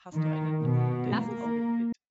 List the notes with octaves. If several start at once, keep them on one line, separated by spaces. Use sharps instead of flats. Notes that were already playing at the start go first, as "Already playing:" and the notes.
D#3
B2
A#3